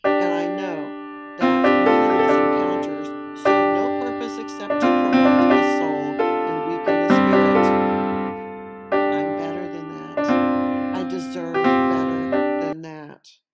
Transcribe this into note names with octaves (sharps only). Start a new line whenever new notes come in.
D4 G4
C4 F4
D4 G4
F4 A4
G4
A4
D4 G4
D4 G4
D4
C4 F4
C4
D4
F4
D4 G4
F4 A4
D4 G4
G3 C4
D4 G4
F4 A4
D4 G4
D4
C4 F4
G4
C4 F4
D4 G4